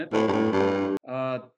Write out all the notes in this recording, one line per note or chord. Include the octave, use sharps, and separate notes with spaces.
A2
G2
A2
G2